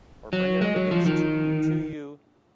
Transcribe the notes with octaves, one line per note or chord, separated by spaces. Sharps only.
F#3
G#3
F#3
F3
D#3